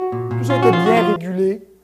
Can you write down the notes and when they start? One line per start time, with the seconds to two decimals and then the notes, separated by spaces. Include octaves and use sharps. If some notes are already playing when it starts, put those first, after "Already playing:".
Already playing: F#4
0.12 A#2
0.31 A#2
0.50 C#4 F4
0.63 F#4
0.70 F3 F4
0.86 F3 F#4
0.97 F4